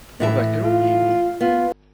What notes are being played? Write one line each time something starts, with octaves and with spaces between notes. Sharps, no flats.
A2 E3 E5
F4
B3 F4